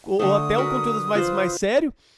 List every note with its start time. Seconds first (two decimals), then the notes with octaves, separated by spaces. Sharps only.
0.19 D3 A3 D#6
0.58 F#4 A#4 B4
1.15 F4 B4 C5